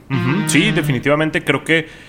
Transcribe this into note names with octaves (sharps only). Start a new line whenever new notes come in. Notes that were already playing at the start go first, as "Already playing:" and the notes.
F3
D#3
E3
D#3
D3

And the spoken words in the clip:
Sí, definitivamente creo que